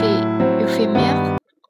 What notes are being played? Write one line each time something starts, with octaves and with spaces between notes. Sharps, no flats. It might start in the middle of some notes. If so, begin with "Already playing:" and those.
Already playing: A2 F#3 E4
A2 F#3 C4
G2 D#3 G3 B3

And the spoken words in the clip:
éphémère?